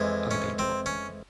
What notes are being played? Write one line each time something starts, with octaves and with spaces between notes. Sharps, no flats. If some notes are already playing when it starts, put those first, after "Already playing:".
Already playing: F2 E3 G#3
C#4
C4
C#4